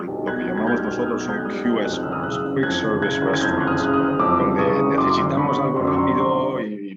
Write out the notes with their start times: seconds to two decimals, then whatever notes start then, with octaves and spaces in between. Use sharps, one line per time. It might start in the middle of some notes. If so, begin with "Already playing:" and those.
Already playing: G3
0.08 B1
0.27 B2 F#6 G#6
0.47 B1
0.57 G#6
0.67 G3 F6 G6
0.87 B1
1.01 E6
1.06 B2 D#6 F6
1.21 G#6
1.25 B1 G6
1.37 F#6
1.45 G3 D#6 F6
1.65 B1
1.84 F2 F#6
1.93 F6
2.03 F#1 E6
2.12 D#6 F6
2.23 C#3 E6 F#6
2.43 F#1
2.63 F2 F#6 G#6
2.83 F#1
3.02 C#3 F#6 G#6
3.21 F#1
3.34 G#6
3.41 F2 F6 G6
3.60 F#1 F#6
3.67 D#6 F6
3.81 C#3 F#6
3.93 D#6 F6
4.00 F#1
4.19 F2 D6 E6
4.39 F#1
4.59 C#3 C#6 D#6
4.78 F#1
4.98 F#2 C6 D6
5.18 G1
5.37 D3 B5 C#6
5.56 G1
5.76 F#2 C6
5.87 C#6
5.96 G1 A#5 C6
6.09 C#6
6.15 D3 A#5 C6
6.35 G1